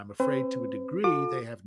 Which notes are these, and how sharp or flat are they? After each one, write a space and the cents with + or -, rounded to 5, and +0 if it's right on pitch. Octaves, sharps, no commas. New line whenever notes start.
C4 +25 B4 +45
F4 +45 A4 +0 D6 +35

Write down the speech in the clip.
I'm afraid to a degree they have